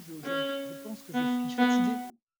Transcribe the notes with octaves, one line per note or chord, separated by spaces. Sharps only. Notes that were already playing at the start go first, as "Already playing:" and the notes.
C#4
B3
B3